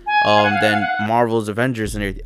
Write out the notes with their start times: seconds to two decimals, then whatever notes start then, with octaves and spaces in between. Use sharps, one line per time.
0.07 G#5
0.37 F5
0.43 F#5
0.53 F5
0.62 F#5
0.72 F5
0.80 F#5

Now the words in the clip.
Um, then Marvel's Avengers and everything.